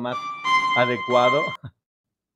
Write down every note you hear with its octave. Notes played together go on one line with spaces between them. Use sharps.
D6
C6
C6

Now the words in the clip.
más adecuado.